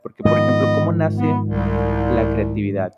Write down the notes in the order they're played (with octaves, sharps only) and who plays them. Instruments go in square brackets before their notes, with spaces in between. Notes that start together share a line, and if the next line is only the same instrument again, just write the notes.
[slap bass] G#2 D#3 F3 [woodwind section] B3 D#5
[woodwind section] B3
C2